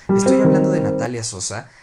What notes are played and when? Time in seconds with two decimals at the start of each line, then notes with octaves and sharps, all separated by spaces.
0.09 G3
0.26 C4
0.44 D#3